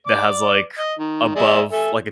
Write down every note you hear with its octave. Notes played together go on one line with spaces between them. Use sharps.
D5 D6
D#5
D#3
G#3 D5 E5
A4 E5 G#5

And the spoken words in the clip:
that has like above like a